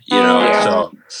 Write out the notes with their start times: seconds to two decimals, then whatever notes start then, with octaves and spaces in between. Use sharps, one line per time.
0.12 B3
0.40 G#3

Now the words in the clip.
You know, and so